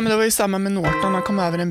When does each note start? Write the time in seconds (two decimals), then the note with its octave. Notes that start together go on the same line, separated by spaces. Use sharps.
0.84 D#3 C5 E6 B6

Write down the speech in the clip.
men det var ju samma med Norton. Han kom över en